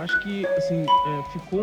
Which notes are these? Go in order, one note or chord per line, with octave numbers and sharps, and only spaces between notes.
F#6
C#5
B5